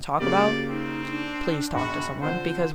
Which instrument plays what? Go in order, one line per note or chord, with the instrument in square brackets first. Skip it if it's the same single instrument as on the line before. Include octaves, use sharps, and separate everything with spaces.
[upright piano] C#3 A#3 G4 [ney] F#4 [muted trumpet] D5
[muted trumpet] C4 [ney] D#4
[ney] D4
[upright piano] E1 B5 [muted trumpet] F#4
[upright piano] D3 C4 [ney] F4 [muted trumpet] C5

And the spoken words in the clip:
talk about, please talk to someone because